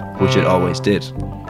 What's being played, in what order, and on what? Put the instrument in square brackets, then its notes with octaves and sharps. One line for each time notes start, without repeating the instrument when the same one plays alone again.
[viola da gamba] C3